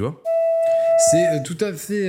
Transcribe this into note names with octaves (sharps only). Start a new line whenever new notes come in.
E5